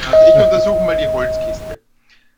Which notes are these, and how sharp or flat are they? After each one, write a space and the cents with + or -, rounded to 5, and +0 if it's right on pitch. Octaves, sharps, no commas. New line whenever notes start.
D#5 +30